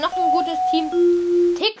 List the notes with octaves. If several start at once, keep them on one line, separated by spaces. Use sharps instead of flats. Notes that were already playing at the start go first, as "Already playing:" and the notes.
F#5
F4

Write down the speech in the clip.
noch ein gutes Team. Tick,